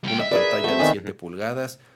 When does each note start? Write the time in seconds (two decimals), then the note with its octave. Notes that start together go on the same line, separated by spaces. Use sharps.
0.04 C2 G5
0.20 D#5 E5
0.31 G#4 A#4 B4 D5
0.64 A3 C4 F#5
0.79 D#3 B3 D4 G#5